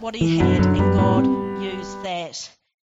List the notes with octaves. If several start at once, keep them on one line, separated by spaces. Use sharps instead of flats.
E3
F#2 B2 D3
F#2 D3 F#3
F#2 G3 B3
A2 G3 B3
C4